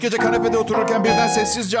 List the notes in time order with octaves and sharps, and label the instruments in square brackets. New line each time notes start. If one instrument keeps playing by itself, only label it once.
[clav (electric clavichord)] A#1 A#3 F#5 [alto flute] F4
[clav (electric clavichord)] A#3 C4 [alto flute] E5 [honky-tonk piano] F5 B5 A6
[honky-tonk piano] E3 G3 [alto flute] F#5 [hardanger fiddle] G#5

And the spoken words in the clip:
gece kanepede otururken birden sessizce